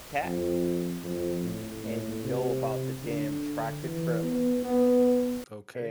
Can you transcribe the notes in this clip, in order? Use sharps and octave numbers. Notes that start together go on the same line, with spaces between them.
F2
F2
A2
A2
C3
D3
E3
B3
B3